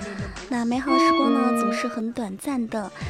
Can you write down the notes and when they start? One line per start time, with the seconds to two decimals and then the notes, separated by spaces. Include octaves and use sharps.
0.88 E4 C#6
1.23 A#3 D#5